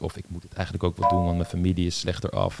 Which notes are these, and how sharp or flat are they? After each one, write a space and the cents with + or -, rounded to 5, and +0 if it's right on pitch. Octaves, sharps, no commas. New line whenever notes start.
D5 -5 F5 +0 B5 +0